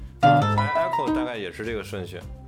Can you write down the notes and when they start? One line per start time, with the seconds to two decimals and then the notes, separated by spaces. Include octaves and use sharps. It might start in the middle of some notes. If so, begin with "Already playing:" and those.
0.23 B2 D3 D4 F5
0.42 G#2 A4
0.58 B5
0.75 E5
0.93 A#5
1.07 D#4